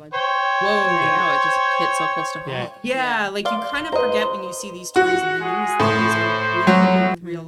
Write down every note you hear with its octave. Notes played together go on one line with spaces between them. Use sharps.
C5 C#5 G5
D5 F5 C6
B4 C5 D#5 A#5
F#4 F#5
G#3 G#4
A2 C5
F#3